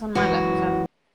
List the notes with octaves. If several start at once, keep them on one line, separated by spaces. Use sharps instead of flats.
F#2 E3 G#3 F#4